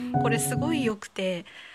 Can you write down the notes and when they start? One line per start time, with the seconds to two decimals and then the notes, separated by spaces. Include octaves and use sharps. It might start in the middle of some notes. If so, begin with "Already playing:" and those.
Already playing: B3
0.14 C#3 F#5
0.35 C#3
0.56 B2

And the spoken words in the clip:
これすごい良くて